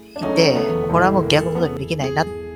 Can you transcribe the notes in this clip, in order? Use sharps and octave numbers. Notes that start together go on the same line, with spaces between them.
D4
C#2 C#3 F#3 A3 C#4 D#4
A3 B3
B1 A2 E3 G#3 A3
A#3
C#3 A3 B3